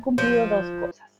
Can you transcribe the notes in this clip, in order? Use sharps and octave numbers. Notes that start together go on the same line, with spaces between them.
F3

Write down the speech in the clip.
cumplido dos cosas.